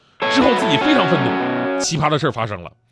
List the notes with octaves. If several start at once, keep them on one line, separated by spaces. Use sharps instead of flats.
B2 A4 C#5
F#4 B4
F#3 A3
E4 A4
B2 C#4 F#4
F#3 A3
B2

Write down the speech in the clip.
之后自己非常愤怒，奇葩的事儿发生了，